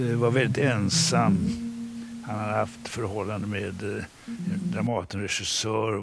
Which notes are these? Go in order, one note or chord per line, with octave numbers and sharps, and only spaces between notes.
D3
C3
A#2
C3
E3
F3
G3
A3
A#3
A#3
F3
G3
F3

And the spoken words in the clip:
Var väldigt ensam. Han hade haft förhållande med en Dramatenregissör,